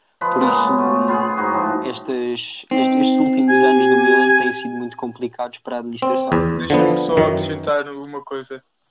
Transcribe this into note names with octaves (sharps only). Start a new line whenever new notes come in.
F3 B4 D#5
C#3 G#3 A#3 B3
A3 F4
B3 F4 G#4
G#2 D#4 F#4
A2 F3
C4 D#4
G4 G#5
C4
E2
D3 F3 B3
F#2 D#3 E3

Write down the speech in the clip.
Por isso, estes, estes últimos anos do Milan têm sido muito complicados para a administração. Deixa-me só acrescentar uma coisa.